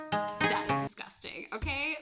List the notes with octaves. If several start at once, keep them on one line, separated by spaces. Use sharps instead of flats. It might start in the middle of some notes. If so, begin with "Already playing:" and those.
Already playing: D#4
G#3
D#4 G#4
C#3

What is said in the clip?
That is disgusting, okay?